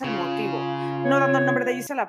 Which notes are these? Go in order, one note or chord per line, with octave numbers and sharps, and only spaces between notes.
C#3 F4
C#5